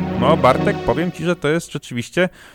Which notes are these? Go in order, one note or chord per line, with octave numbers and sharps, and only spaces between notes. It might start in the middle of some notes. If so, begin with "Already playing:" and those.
Already playing: F2 D#3 F#3
F#4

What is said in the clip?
No, Bartek, powiem ci, że to jest rzeczywiście